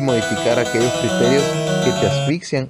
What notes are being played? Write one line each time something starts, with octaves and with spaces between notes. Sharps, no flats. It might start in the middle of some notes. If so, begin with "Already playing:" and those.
Already playing: E4
E3
B3
E3
G#3
B3
E3 D#4
E3
F#3
A3
D#3 E4
D#3
F#3
A3
C#3
C#3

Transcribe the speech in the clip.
modificar aquellos criterios que te asfixian